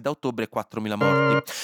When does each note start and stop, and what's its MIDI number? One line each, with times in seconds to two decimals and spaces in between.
1.01 1.39 49
1.01 1.39 70
1.01 1.39 74
1.01 1.39 84
1.01 1.39 89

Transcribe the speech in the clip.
da ottobre e 4.000 morti.